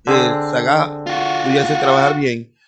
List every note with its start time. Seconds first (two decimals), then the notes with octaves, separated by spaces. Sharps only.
0.07 D3 C4 G#4
1.07 F4 F#4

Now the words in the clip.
eh, pudiese trabajar bien